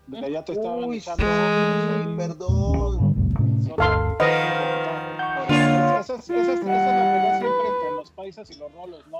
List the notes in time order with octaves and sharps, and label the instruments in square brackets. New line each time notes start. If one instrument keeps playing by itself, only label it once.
[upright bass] E3 [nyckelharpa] G#3
[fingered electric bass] E2 A#2 G#3
D1 D#2 C#4
A#1
G#2 D3 G3
G1 C#2 F#2 A#2
A2 C3 A3 C#4
[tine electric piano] G1 D2 G2 [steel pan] A4 F5 C6
[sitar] D#3 F3 [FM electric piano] B4 C5 F6 [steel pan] D#5 [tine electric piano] F#5
[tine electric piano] F#5 [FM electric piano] C#6 G6
[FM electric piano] D3 A#3 D4 [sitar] F4 C#5
[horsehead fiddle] F4
G3 F#5
B4